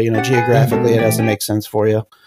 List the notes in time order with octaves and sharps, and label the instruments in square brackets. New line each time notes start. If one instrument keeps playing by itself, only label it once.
[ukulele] C#4 G4 F#5 [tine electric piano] A6
[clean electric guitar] G#4 [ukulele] B4 G#5
[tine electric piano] F5
[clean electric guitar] B2 [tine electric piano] G#3 C4 [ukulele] F#4 A4 A#4
[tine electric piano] A#2 E3 A3 [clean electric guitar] G4 [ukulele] D5
[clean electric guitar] C#4 G4 [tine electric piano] G5